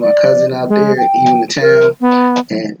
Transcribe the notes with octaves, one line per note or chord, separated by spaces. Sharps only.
D5
G#3
G5
A#4
B3